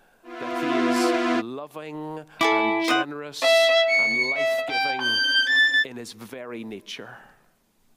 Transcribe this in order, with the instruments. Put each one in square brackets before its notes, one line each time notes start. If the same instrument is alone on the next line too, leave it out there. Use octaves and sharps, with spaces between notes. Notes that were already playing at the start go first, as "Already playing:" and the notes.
[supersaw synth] B3 E4 F4
[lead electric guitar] E4 [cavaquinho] A4 G#5 D6
[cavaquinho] C5 D#5 F#5
[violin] E5
C#7
E5
G5
G6
A6